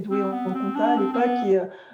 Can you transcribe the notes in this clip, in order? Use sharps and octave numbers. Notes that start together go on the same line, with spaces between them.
C4
B3
C4
D4
C4
C4
B3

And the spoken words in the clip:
douée en, en compta à l'époque et euh,